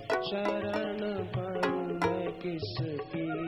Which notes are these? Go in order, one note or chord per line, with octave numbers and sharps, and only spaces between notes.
F#4 B4 E5
E4 C#5
D#4 D5
C4 C#4 G#4
E4 G#4 A#4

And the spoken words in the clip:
शरण पर मैं किसकी?